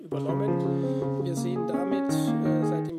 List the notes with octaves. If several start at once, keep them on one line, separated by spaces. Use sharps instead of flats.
C#3
C#3
F3
C#3
C4
C#3
C#3
A#3
G#4
C#4
C#4
D#3
A#3
D#3
G#4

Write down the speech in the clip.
übernommen. Wir sehen damit äh, seit dem